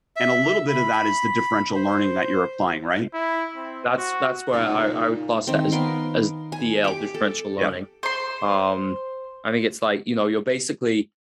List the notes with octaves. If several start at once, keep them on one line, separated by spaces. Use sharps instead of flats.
E5
B5
C5
E4
C4
F#4
B1 A#2 C#3 D#4 A6
D#3 C4
B3 A#4 F5 C6
G#5
G4 D6
A4
C5 C6